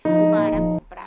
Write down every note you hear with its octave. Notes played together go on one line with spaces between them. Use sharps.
F3 D#4
G#3
A#2
F3